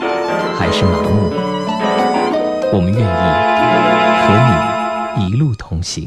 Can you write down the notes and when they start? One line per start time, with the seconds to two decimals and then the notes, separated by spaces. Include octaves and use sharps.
0.02 F4 F#4 A4 A#4 D5
0.28 D#3 F3 G3 G#3 A#3
0.61 D#3 G#3 A3 B4 D5
1.32 D3
1.80 G#3 A3 B3 C4 F#4 D5
2.14 D4 F4 G#4 B4 G5 A#5
3.02 A3 E4 F4 G#4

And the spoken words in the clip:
还是麻木？我们愿意。和你一路同行。